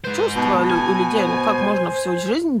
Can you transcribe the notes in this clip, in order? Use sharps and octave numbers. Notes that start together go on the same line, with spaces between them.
G#2 B4 C5
B2 A5
G#5
C5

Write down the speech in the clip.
чувство у людей, ну как можно всю жизнь